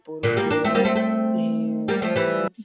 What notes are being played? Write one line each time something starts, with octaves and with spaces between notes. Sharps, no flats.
A#2 D3
G3 A#3
A#3 D4
A3 C4
G3 A#3
A3 C4
A3 C4
G3 A#3
F3 A3
E3 G3